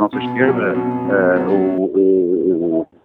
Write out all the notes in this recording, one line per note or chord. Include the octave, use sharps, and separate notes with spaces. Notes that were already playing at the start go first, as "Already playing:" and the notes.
B2
F#3 C#4
B2
F#3 C#4
F#3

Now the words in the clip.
nossa esquerda, o,